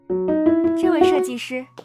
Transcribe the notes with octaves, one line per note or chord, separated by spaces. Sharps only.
F#3
D#4
E4
E4
E4
F#4